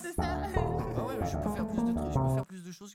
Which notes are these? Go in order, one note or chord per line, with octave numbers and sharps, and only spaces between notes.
D2
D#1
A2
A2
F2
D2
G#3
A3
A#3
D2
C3